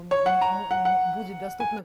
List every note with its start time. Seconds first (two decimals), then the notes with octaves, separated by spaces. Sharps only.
0.11 C#5
0.26 F#5
0.41 A#5
0.71 F#5
0.85 F#5
1.60 G#5